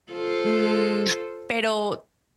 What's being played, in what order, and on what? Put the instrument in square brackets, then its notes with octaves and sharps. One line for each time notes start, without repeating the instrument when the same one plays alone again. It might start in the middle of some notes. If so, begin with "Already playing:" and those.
[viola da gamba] F4 A4 C5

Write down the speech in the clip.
mm, pero